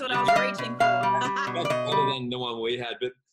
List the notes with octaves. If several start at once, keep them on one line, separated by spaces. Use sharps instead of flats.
G3
F5
G3 D#5
B2
B2 F5
G3
G3
B2
D5
B2 D#5
G3